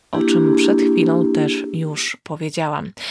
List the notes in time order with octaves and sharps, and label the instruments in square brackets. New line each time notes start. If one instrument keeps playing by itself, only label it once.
[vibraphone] A#3 D4 E4 G4 G#4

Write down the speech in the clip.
o czym przed chwilą też już powiedziałam.